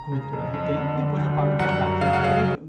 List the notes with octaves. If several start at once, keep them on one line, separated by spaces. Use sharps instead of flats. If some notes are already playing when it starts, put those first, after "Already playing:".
Already playing: A#5
C#3
F2
F2
D3
D3
D2
G3
F#2 F#5
F#2
C#3 F5
F#5
F#3 F5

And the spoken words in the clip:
corretora retém, depois eu pago via DARF. Aqui tem um,